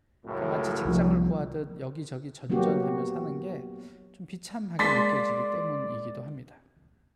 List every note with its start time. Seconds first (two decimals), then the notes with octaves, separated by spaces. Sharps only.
0.25 C#2 F#2 A2
0.85 C2 F3
2.50 F#3 A#3 B3 F#4 G4
4.79 G#3 A#3 D5 C6 A6 B6